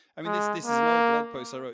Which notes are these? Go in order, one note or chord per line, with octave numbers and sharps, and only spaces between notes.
G#3
A#3